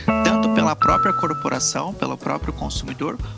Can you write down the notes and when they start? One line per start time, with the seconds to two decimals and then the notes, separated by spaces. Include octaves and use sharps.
0.08 A3 C#5 E5
0.82 E6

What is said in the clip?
tanto pela própria corporação, pelo próprio consumidor,